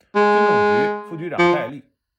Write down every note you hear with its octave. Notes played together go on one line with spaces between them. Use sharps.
G#3
F3